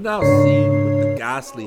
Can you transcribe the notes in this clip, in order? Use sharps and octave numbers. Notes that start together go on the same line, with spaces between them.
G#2 C#3 D4 A#4 C#5 C7